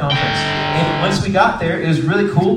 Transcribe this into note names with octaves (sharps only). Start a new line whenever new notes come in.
D3 G5